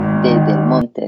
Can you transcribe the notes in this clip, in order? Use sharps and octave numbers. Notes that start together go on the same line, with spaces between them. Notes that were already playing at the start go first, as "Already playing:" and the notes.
Already playing: G#1 G#2 D#3
D#3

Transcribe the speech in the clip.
desde el monte